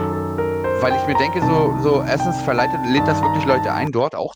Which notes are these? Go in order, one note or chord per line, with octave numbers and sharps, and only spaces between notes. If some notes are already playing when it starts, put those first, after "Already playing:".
Already playing: F#2 D#3 A4
A4
A#4
C5
G5
A#5
C2 C3 D#3 A5
G5
A5
G2 D#3 A5
A#5
A5